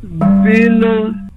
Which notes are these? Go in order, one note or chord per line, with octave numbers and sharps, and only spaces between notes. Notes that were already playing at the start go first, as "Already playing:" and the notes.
G3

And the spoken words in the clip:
vélo,